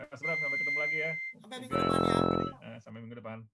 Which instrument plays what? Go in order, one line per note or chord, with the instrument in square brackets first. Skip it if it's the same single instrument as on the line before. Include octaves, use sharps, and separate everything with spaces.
[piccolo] C7
[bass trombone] F1 [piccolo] E6